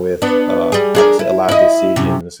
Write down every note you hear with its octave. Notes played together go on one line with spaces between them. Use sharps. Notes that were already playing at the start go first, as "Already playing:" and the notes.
B3 D4
G3 G#4
D4 G#4 A#4
E4
E4 D#5
F#2 C3